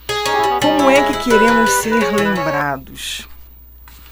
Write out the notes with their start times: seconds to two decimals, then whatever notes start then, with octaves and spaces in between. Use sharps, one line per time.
0.09 G#4
0.26 C#4 D#4
0.34 G4
0.38 E4
0.43 G3
0.50 B3
0.61 G3 C#4
0.79 E4
0.96 G#3
1.13 E4
1.30 G3 B4
1.48 E3
1.66 G3
1.83 D#3
1.91 B4
2.01 G#3 C#5
2.12 C#5
2.18 E3
2.25 B4
2.36 C#4 C#5